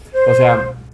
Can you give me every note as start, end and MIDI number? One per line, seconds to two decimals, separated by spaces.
0.13 0.66 72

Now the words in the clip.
O sea,